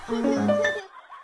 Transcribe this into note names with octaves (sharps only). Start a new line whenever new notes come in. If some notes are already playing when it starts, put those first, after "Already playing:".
A#3
C#4
G#2
D5
A6